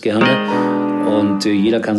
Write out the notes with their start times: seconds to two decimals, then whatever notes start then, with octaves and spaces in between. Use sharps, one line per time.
0.21 D#3 G#3 C5 D5 D#5
0.48 B2 D4 B4 A#5